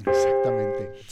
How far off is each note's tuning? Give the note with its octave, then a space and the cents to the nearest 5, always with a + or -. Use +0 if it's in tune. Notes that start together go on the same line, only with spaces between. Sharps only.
G4 +30 C5 +15